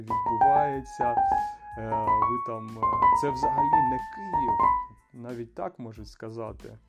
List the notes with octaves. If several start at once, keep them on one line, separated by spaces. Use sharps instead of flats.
B5
A#5
G5
G#5
G#5
G5
G#5
A#5
B5
C#6
C6
C6
B5
A#5
A#5
A5
A#5
A5
A#5
A#5
C6
B5